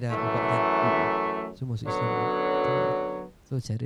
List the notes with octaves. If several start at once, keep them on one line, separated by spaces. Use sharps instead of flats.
F#2 E3 A3
F#2 D3 F#3 B3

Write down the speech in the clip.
dah ubatkan Mm-mm. Semua masuk Islam apa Betul. So cara